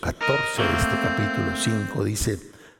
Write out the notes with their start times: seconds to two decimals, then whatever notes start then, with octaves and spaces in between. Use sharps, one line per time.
0.20 A#4 D#5
0.58 A3 A#3 C4 G6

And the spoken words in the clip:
14 de este capítulo 5 dice,